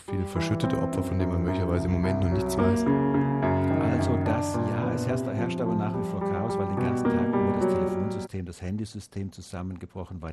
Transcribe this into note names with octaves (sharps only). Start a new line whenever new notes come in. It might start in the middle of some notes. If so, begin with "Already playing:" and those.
G3
E3
C4
F#2
F#2
F#2
C2
C2
F#3
A#3
C#3
C#3
F#2
D#3
F#2
D4
A#2
B3
C3
F3
F3
G3
G3
G3
B2
A#3
G3
F#3
F#3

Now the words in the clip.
viele verschüttete Opfer, von denen man möglicherweise im Moment noch nichts weiß? Also das ja, es herrscht, herrscht, aber nach wie vor Chaos, weil den ganzen Tag über das Telefonsystem, das Handysystem zusammengebrochen war.